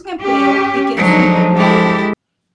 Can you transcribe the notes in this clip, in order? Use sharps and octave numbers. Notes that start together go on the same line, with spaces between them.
C#4 G4
D3 F3 F#3 G#3 D#4
G#3 E4 G4 A4